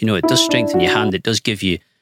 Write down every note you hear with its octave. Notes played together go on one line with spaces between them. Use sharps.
E4
D4
F#4